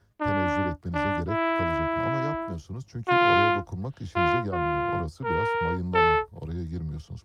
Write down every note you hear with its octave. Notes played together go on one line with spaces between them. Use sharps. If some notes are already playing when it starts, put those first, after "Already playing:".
D4
D4
E4
F4
F4
F4
A#4
A4